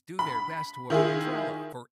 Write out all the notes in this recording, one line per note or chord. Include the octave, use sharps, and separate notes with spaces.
B5
D#3 E4 F4 G#4